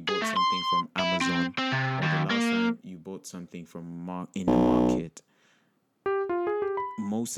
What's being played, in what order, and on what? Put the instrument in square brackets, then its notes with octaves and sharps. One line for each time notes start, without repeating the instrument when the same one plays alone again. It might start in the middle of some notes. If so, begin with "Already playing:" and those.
[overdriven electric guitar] G#4
A3
C6
E4
C4
C4
C3
D#2
A#3
[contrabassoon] B1
[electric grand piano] G4
F4
G#4
G4
B5